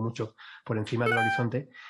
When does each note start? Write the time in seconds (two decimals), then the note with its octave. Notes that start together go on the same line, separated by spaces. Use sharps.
1.06 A4
1.12 F#5
1.17 G5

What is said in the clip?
mucho, por encima del horizonte,